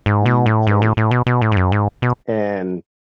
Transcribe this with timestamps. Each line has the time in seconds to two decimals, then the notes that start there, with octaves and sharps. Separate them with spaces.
0.06 G#2
0.26 B2
0.46 A2
0.67 G#2
0.82 A2
0.97 A2
1.11 B2
1.27 B2
1.42 A2
1.52 G#2
1.57 F#2
1.72 G#2
2.02 B2